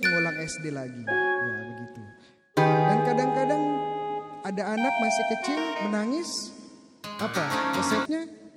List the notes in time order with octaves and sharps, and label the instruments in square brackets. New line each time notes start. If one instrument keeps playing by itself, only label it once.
[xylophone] F#6 A6 D7
[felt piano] F#4 C#5 [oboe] G#5
[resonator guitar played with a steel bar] D#3 G4 B4 [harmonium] G#4
[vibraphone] F5 A#5 [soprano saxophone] G5
[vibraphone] E5 F5
[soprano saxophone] F#4 [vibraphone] C6
[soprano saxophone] A#4
D#4
[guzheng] G#3
A#2 F#5
D4 D#4 G4 A4 A#4 G#5
F3 A3 C#4 D#4 F4
F#2 A#3 F4
F3 A3 D4 E4